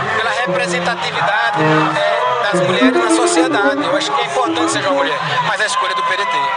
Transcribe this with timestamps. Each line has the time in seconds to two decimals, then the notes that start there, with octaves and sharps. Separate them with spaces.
0.12 C5
0.34 C#5
0.47 F3
0.61 F3
1.16 G#5
1.23 G5
1.31 G#5
1.57 D#3 A5
1.78 A5
1.99 F5
2.08 E5
2.17 D#5
2.25 E5
2.40 D5
2.50 F3 C#5
2.60 C5
2.68 F#3
2.71 B4
2.81 C4 A#4
2.95 F4 A#4
3.02 A4
3.09 E4
3.22 F4 G4
3.33 E4 G#4
3.43 G4
3.50 D4
3.54 G#4
3.64 C#4 G4
3.78 D4
3.84 G4
3.92 D#4
3.96 G4
4.05 G#4
4.19 G4
4.33 G#4
4.46 E4
4.60 E4
4.74 D4
4.88 C#4